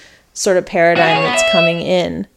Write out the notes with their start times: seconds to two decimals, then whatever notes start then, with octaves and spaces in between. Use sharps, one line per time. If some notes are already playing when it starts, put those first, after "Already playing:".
0.97 F#4
1.06 G#4
1.16 C#5
1.25 B3
1.34 E5